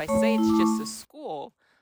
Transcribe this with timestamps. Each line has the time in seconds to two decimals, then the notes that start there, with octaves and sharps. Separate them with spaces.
0.08 A3 C#5 C#6
0.24 A3
0.38 E4
0.49 A3 D6
0.59 C#6